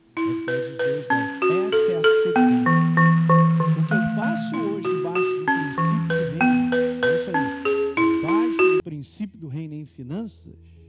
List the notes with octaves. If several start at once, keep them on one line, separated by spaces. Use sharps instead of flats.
E4
B4
B4
C#4
F#4
A4
A4
B3
E3
E3
E3
D#3
A3
A3
E4
F#4
F#4
C#4
E3
B4
B3
B4
B4
C#4
G#4
E4
E4
F#4